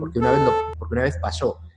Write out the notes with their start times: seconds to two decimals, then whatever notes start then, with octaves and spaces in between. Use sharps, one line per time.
0.21 A4